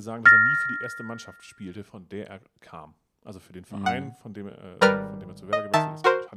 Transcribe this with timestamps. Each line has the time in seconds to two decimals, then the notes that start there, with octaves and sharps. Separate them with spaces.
0.26 F6 A6 A#6
3.86 F#5
4.81 G#1 G3 A#4 B4 D5 F6
5.53 D#5
5.74 D#3 E5 A5
6.04 F#4 A#4 C5